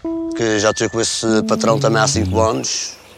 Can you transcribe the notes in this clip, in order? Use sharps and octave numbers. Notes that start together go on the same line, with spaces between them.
E4
A6
A3
C#3
F#2